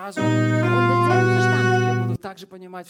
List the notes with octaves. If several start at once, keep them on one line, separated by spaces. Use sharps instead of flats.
A#2 G3 B3 D#4
F4
A#2 G3 B3 F#4